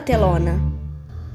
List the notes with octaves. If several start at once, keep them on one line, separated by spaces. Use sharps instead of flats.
D2 D3 E3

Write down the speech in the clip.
telona.